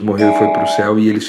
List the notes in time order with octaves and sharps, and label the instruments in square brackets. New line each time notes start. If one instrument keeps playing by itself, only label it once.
[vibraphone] D5 E5 G#5